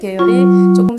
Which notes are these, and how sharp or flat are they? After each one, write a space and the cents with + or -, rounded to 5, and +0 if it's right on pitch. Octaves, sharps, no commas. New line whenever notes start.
F#3 +15 F4 +0 C#6 +0